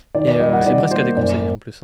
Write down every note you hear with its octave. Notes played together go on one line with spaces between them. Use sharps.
D#3 D5
D5
G3 D#5
F#5
D#3 D5
A#3 C5
F#2 D5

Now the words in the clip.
Et, C'est presque à déconseiller en plus.